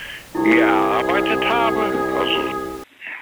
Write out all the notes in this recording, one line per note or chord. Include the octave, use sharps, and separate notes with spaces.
C2 E4 G4 G#4